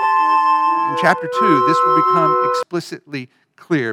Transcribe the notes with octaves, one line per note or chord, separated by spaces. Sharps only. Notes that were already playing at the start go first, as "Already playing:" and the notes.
Already playing: G4 A5 C6
D#4
D#4
E4
B4
B4
F#4 C6 E6
B4
F#4
F#4
B4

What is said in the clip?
In chapter 2, this will become explicitly clear.